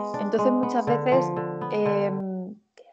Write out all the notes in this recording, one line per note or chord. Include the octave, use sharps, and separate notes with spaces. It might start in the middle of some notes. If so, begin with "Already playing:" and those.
Already playing: G#3 B3
D4
G#3
B3
D3
F3
D3
B3
D3